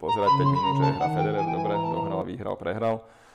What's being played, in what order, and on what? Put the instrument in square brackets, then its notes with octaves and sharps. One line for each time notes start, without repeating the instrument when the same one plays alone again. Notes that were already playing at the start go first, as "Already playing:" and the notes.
[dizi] A#5
[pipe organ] C#3 [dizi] B5
[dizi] C6
B5
[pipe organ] C#3 [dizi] A#5
[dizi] A5
[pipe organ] D#3 [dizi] F#5
[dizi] G5
[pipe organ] E3 [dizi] G#5
[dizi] G5
G#5
A#5
A5
A#5